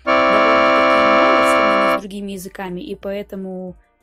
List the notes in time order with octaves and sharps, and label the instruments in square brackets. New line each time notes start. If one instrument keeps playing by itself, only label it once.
[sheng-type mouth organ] C4 E4 D5 C#6 F6